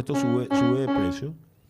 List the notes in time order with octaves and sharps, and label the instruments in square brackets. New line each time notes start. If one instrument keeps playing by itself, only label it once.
[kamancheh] C#4
C#4
C#4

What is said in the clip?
esto sube, sube de precio.